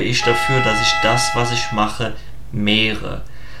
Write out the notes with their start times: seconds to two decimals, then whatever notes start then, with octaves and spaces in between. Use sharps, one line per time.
0.18 E5 G#5